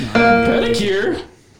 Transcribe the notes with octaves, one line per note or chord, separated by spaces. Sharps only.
A#3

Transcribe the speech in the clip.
No, I never get pedicure.